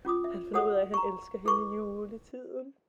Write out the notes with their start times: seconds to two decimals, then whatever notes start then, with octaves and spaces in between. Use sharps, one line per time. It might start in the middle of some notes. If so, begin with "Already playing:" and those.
0.05 C#4 F4 D6 D#6
0.24 E5
0.54 F#4 A4 C#5 F#5 D#6
0.94 A#5 C#6
1.45 E4 A4 B4 C#6 D6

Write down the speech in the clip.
Han finder ud af, at han elsker hende i juletiden.